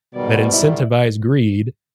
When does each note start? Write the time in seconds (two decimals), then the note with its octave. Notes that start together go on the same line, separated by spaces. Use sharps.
0.15 G#2 B2 D#3 G3 D5
0.53 E4